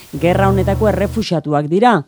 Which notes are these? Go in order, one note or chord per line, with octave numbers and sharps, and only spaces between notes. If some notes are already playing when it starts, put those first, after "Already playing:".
D#2 B2